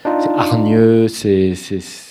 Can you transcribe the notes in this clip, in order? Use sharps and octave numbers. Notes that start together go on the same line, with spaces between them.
D4 D#4 F4